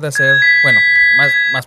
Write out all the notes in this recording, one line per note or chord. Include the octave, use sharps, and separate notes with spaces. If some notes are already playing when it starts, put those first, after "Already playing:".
G#6
B6
B6
B6
G#6